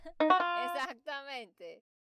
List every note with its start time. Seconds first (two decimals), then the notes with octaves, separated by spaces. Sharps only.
0.20 D#4
0.30 F#4
0.40 F4